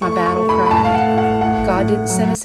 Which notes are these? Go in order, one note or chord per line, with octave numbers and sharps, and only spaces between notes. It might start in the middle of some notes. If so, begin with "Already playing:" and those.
A3 C#6
C#6
A3
B5
B5
A2 A5
F5
F#5
A2
F#5
A2 F#5
A2
F#3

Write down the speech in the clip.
my battle cry. God didn't send us